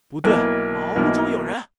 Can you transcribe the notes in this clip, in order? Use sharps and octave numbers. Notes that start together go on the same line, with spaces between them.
B1 B2 A#3 E4 A#4
B1 B2 A#3 E4 A#4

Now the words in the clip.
不对，茅屋中有人！